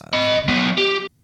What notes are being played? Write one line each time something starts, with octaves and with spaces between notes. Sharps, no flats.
D#5 B5
F#3 B3
G4